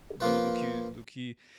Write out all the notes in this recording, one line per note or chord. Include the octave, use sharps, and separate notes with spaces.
F3 A#3 F4 B4